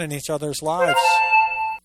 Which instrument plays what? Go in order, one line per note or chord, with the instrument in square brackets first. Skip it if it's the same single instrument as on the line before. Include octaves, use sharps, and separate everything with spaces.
[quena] C5
F5
A#5
A5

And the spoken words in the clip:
in each other's lives.